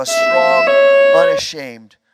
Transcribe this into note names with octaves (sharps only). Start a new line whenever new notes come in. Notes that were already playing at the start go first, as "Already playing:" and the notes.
E5
C#5